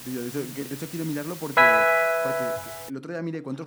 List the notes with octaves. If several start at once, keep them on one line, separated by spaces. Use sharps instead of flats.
B4 E5 G#5 B6